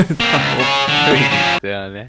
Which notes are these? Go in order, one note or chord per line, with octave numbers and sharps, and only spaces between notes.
A#3 C4
C#2
G#4 C#5
D3
C#3
F3 C#4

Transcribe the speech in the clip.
tá bom. pois então, né?